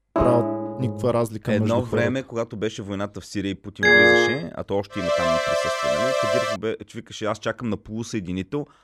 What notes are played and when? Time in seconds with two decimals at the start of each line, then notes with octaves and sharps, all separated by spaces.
0.16 A2 G#3 D4 E4
0.82 G#2
3.83 A#2 G#4 G#6 C7
4.89 C5 D5 E5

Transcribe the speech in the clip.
правят никаква разлика Едно между време, хората. когато беше войната в Сирия и Путин влизаше, а то още има там присъствие, нали? Кадиров му бе, викаше, аз чакам на полусъединител,